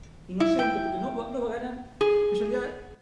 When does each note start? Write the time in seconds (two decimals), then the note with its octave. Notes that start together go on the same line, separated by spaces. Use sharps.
0.40 E4
0.59 G5
2.01 G#4